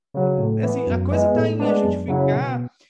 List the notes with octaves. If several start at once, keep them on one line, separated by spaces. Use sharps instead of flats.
C#3 F#3
A2
E3 B3
F#2
E3 G#3 B3
A2
G#3 B3 D4
F#2
C#3 F#3 C#4 E4
B2